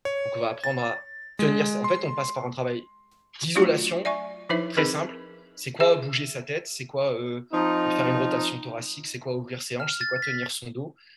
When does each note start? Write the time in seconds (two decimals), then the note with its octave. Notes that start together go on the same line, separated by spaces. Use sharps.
0.05 C#5
0.64 A6
1.39 G#3
1.84 C6
3.55 F#3 A3 D4 F4 F#4
4.05 D5 E5 G#5 C#6
4.49 F3 D#4 E4 B4 C5 E5
4.77 C4 D#4 G#4 A#4 B4 D#5
5.80 G#4 E5
7.53 F3 C4 D#4
9.80 F6
10.01 A6
10.22 B6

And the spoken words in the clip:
Donc on va apprendre à tenir. En fait, on passe par un travail d'isolation très simple. C'est quoi bouger sa tête? C'est quoi euh, faire une rotation thoracique? C'est quoi ouvrir ses hanches? C'est quoi tenir son dos?